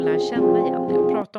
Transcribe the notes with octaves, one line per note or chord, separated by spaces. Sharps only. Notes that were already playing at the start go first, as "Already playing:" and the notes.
Already playing: C4 F4 G#4
C4 F4 G#4
C4 F4 G#4